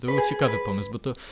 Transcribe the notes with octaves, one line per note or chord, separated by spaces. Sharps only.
B4
G#4
B4